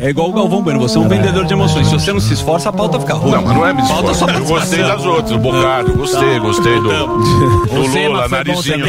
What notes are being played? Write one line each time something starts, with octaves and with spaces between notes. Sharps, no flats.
F#3
A3
A#3
A3
A3
F#3
D#3
F3
D#3
C#3
F#3
F3
D#3
C#3
D#3
F3
A3
F#3
C4
C#4
C4
F#3
D#3
F3
D#3
F#3
C3
C#3
A#3
A3
F4
F#4
F#4
F4
D#4
F4
D#4
F4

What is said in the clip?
é igual o Galvão Bueno, você é um vendedor de emoções. Se você não se esforça, a pauta fica ruim. Não, mas não é me esforço. só Eu gostei participação. das outras. O Bocardo, gostei, Tá, gostei do, do O Lula, narizinho, o?